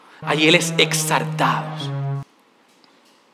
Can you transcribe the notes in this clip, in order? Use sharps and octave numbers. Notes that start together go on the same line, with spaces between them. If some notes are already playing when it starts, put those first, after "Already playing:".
D#3
E3
D#3
E3
D#3
D#3
E3
D#3
C#3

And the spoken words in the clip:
ahí Él es exaltado.